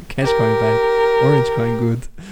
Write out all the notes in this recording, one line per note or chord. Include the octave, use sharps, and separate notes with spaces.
G4 A#4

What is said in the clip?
Cashcoin bad. Orange Coin good.